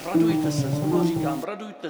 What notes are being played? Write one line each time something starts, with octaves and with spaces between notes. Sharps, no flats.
E3
D#3
D3
C#3
D3
D#3
F3
E3
D#3